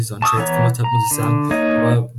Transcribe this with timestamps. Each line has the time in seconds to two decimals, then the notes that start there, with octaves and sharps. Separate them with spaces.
0.22 A5 C#6 D#6 E6
0.37 E3 B3 C#5 A#5
0.84 A#5
1.11 D3
1.51 A#3 D#4 C#5 D#5